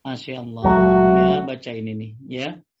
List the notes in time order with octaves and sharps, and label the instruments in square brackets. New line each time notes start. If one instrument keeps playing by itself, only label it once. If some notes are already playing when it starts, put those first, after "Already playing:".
[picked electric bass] C#2 F#3 A3 [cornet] F#4